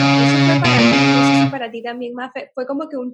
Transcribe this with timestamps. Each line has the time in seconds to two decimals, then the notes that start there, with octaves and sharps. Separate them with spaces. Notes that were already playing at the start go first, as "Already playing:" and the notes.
Already playing: C#3
0.65 B2
0.79 A#2
0.93 C#3